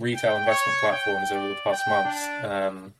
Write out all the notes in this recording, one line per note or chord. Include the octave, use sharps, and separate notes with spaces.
G5
C#5
G5
D5
G5
D4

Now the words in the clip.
retail investment platforms over the past months, um,